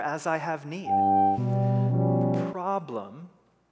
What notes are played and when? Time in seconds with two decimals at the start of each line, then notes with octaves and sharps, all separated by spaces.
0.87 G2 G5
1.38 B2 G3
1.90 F3 G3 C#4